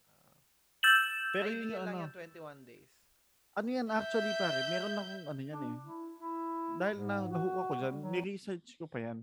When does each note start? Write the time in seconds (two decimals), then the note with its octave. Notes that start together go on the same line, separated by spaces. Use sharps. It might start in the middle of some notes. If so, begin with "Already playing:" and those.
0.83 E6 G6 A6 E7 F#7
3.92 E5 G6
5.53 D4
5.83 E4
6.19 E4
6.92 G#2
7.31 F#4
7.81 G3
7.99 F#3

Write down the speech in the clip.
Ah. Pero Ay, yun yung lang ano. yan 21 days. Ano yan actually pare, meron akong ano yan eh. Dahil na nahook ako dyan, ni-research ko pa yan.